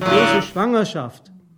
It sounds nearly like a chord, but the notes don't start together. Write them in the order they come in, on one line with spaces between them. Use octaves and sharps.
F#3 A2 D3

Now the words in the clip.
bloße Schwangerschaft.